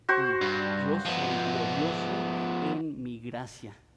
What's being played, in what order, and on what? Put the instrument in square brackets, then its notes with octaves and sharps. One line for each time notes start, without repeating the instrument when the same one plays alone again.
[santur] F#4 C5 C#6
[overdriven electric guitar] G2
F3 B3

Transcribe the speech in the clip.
no, no, yo soy glorioso en mi gracia.